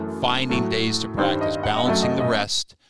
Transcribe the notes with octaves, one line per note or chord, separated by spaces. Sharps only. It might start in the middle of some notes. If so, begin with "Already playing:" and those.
Already playing: F#2 E3 A3
A2 F#3 A3
G2 D#3 G3 C5
D#5
F#5
D#5
F#2 F#3 A3 E5
D#5
D#5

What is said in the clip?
finding days to practice, balancing the rest